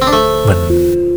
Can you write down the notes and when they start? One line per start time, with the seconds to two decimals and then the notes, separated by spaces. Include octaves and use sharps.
0.02 C4
0.07 D4
0.13 A3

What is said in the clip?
mình